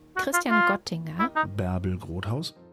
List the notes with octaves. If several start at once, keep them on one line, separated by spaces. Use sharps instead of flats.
F#4
F4
F4
E4
D#4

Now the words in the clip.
Christian Gottinger, Bärbel Grothaus,